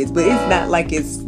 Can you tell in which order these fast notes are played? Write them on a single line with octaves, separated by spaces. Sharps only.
E4 D4 B4 C#4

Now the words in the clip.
is, but it's not like it